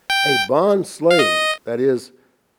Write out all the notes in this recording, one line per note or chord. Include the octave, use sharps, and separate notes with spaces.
G5
F5
D#5